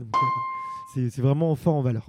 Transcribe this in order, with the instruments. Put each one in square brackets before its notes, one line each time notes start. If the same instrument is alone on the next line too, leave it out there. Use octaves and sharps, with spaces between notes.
[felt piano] C6